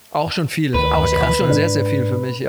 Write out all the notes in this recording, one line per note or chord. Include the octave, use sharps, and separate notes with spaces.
D2 D#3 B4
G#2 D4